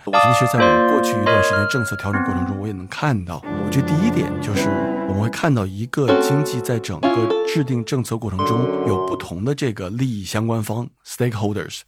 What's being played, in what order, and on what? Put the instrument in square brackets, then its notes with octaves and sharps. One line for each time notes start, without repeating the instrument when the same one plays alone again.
[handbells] D5 F5 A5 D6 D#6
A#3 F4 C5 D5 C6
A#4 C#5 D#5 C6
F6
B3 C4
[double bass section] C#2 F#2 F3 [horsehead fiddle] D4
[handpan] G3 C#4 B4 [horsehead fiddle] C4 E4
[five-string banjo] A3 C4 C#4 F#4 A4
C#4 E4 F4
A4
[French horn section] F#2 [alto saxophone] D3 [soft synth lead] C6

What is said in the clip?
我觉得其实，在我们过去一段时间政策调整过程中，我也能看到。我觉得第一点就是我们会看到一个经济在整个制定政策过程中有不同的这个利益相关方 （stakeholders）。